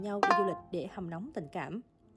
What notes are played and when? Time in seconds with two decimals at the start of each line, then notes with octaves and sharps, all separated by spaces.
0.23 G4
0.30 F4